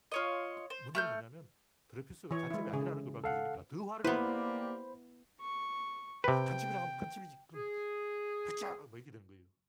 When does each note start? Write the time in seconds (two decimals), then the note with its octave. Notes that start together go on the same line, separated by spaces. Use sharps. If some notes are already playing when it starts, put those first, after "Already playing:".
0.12 F4 C#5 D#5
0.70 C5
0.95 A3 F6 G6
2.31 E3 C#5
2.50 G#3 E4
2.73 C#3 G#4
3.24 A4 F5 F#5
4.04 A#3 B3 E4 G4 B4 C5 D5 B5
5.40 C#6
6.24 C3 B4 G5
7.56 G#4